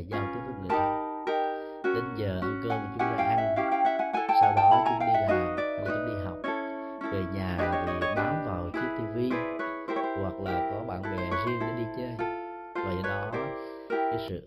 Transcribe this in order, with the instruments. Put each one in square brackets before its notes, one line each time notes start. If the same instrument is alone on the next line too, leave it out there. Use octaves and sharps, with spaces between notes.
[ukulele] C#4 F4 G#4 B4
D#4 G4 A#4 A5 B5
D#4 G4 A#4
C#4 F#4 A#4
C#4 F#4
F#5 G#5
C#4 E4 G4 F#5 G#5
F5 G5
E5 F#5
C#4 E4 G4 F5 G5
F5 G5
E5 F#5
F#5 G#5
E4 A4 F#5 G#5
G5 A5
F#5 G#5
G5 A5
E4 A4 A5 B5
G#5 A#5
F5 G5
E5 F#5
D#4 F#4 B4 D#5 F5
D5 E5
D#4 F#4 B4
C#4 E4 A4 C#5 D#5
C#4 E4 A4
D4 G4 B4 C#5 D#5
C#5 D#5
C#5 D#5
C#5 D#5
D4 G4 B4
E4 G#4 B4
E4 G#4 B4 C5 D5
B4 C#5
E4 G4 A#4 C5
C#5
C5
E4 G4 A#4
E4 A4 B4
C5
B4 C#5
C5
E4 A4
F4 A4
F4 A4 C5
B4 C#5
E4 G4 A#4 C5 D5
E4 G4 A#4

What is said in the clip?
giao tiếp với người thân. Đến giờ ăn cơm chúng ra ăn, sau đó chúng đi làm hay là chúng đi học, về nhà thì bám vào chiếc tivi hoặc là có bạn bè riêng để đi chơi. Và do đó, cái sự